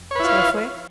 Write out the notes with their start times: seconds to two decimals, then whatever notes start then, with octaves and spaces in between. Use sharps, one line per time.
0.11 C#5
0.15 B4
0.20 E4
0.24 F4
0.29 F5